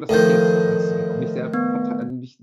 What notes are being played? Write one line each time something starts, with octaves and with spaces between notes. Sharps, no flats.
A2 D#3 F3 A4 G6
B3